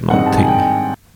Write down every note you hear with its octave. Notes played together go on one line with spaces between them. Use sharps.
G#2 D#3 G3 C4 D#4 F#5
A5
G#5
G5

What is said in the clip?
någonting